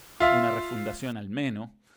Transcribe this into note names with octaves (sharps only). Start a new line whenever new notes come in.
F4 E5 F5